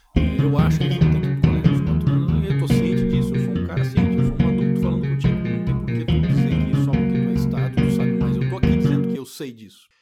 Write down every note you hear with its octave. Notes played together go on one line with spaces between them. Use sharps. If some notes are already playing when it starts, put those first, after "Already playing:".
D#2 G#3 C4
C#3
D#2 F3 G#3
D#3
C#3 F3
F3
D#2 D#3 F#3
C#3
D#2 D#3 F#3
C#3 F3 G#3
D#2
C#3
D#2
C#3
C2 F#3 A#3
C3
C2
C3
F2
C3
F2 F#3 A#3
C3
C#2 F#3 A#3
C#3
C#2
C#3
C2 F3 G#3
A#2
C2
A#2
D#2 F3
F3 G#3
C#3
F#3 A#3
D#2 G#3 C4
C#3
C#2 F#3 A#3
C3
C#2
C3
C#2 F#3 A#3
C3
C#2
C3
D#2 F#3 A#3
C#3